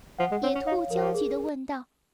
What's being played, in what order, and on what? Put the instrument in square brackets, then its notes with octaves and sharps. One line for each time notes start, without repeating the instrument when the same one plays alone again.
[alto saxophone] F3 [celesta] F#5
[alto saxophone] G#3
[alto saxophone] C4 [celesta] C#5
[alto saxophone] C#4
[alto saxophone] D#4 [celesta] F5
[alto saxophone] F3 [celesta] A#4
[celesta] G#4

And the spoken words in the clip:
野兔焦急地问道